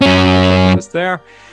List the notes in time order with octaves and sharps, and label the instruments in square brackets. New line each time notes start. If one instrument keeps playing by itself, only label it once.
[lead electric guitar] F#2 C#4